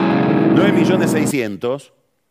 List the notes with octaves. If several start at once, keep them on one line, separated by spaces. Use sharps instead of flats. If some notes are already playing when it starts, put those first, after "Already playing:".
Already playing: B2 E3 F#3 G#3 C#4 G#4
C#3
D#3
E3
F#3
E3
D#3